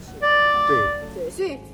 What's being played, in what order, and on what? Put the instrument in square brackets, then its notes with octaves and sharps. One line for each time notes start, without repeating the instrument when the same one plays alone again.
[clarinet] D5